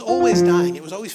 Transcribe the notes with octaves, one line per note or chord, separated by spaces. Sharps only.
F4
F4
F3